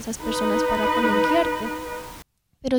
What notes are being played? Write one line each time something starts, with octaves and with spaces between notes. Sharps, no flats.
D#4 B4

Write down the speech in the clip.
a esas personas para también Mm. guiarte. Pero